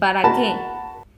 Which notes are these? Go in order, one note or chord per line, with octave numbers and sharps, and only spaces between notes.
F#4 A#4 A5 B5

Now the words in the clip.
¿Para qué?